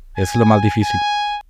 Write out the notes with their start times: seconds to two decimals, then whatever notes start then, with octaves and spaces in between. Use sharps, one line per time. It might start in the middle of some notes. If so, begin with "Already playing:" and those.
0.17 G#5
0.81 G#5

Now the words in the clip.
Eso es lo más difícil.